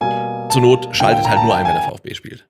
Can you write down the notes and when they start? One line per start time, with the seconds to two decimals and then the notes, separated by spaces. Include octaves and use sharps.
0.01 B2 G3 A#3 G#5
0.50 A5
1.00 D3 F3 A#3 G5
1.12 G5
1.25 A#5
1.37 A5
1.50 G5
1.65 G#5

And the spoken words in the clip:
zur Not schaltet halt nur ein, wenn der VfB spielt.